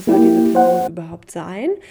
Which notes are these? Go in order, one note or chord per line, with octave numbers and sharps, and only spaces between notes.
A#3 E4 G4 G5
C5 F#5